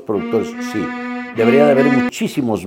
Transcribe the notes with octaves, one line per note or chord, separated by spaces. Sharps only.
A#3
B3
A#3
B3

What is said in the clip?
productores, sí. Debería de haber muchísimos